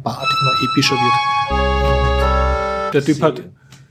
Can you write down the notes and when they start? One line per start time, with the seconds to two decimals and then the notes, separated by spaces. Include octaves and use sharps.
0.22 E6
0.88 G#5 C#6
1.50 C2 G#4 C#5
2.21 G3 A4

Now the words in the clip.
Bart immer epischer wird. Und der Typ hat